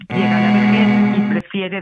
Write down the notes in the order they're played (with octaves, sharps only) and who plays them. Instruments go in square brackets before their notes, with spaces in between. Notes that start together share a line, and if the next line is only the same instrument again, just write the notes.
[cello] B2 G#3